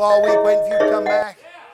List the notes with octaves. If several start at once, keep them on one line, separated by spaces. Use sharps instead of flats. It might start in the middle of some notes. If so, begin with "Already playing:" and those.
D#5
E5
E4 G#4 C#5 D#5
D#5
D#5
D#4 G#4 B4 C#5 E5
D#5 F#5